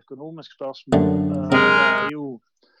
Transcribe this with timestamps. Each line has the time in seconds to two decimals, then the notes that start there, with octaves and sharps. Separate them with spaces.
0.93 F#2 D3 G3 A3 A#3
1.52 C3 G#3 C4 G#4 A#4